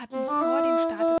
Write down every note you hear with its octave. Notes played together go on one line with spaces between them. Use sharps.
C4
D4
E4
E4